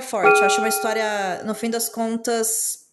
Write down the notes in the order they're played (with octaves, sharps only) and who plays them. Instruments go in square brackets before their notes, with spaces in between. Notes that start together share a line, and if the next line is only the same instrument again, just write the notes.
[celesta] G#4 G5 F6 D#7